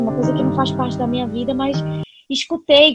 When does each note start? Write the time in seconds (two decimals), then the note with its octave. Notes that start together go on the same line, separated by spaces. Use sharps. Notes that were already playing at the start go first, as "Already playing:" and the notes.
Already playing: C3 C4
0.08 D3 D4
0.23 D#3 D#4
0.39 G2 G3
1.74 D#3